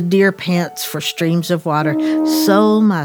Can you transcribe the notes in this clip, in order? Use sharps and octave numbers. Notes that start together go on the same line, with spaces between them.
D#4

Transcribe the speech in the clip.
deer pants for streams of water. So my